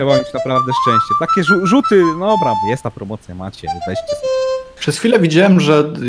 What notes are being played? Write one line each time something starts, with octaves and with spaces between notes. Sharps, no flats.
D5
E5
D6
A#5
C6
D6
E6
D6
E6
F6
E6
E6
C6
A5
G5
F5
E5
D5
C5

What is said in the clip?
trzeba mieć naprawdę szczęście. Takie rzuty, no dobra, jest ta promocja, macie, weźcie sobie. Przez chwilę widziałem, że